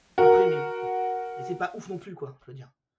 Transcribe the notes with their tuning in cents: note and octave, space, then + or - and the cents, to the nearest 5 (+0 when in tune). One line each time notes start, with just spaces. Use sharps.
F#4 +0 A#4 +0